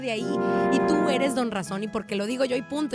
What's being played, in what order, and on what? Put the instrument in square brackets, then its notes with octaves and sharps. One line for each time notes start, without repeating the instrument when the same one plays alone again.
[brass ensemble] C3 F#3 G3 A#3 F4